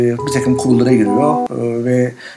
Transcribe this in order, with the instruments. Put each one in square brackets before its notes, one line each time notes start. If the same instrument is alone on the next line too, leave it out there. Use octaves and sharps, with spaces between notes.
[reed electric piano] F2 G#4 B5
D#4 G4
[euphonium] B3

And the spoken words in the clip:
bir takım kurullara giriyor e, ve